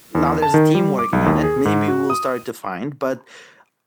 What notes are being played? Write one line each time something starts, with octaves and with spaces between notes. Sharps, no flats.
E2
A5
D#3
G3
D6
B1
D#2
G#4
G#2
F#4
D#6